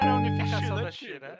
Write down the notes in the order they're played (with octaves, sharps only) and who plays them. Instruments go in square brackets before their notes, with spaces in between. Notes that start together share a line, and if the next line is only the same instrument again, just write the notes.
[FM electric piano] G2 D3 [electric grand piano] G#5